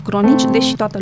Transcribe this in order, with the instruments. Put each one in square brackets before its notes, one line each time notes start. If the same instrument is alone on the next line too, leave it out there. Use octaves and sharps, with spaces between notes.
[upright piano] A3 [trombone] C4